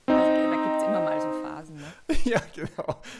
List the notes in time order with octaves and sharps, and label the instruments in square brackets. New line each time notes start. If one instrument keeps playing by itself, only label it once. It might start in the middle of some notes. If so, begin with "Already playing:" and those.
[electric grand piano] C4 D#4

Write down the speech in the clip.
Das, da gibt's immer mal so Phasen. Ne? ja, genau.